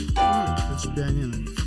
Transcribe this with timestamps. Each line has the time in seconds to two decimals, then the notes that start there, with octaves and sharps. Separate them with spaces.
0.16 G4 B4 D5 F5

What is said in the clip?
Ну, это же пианино.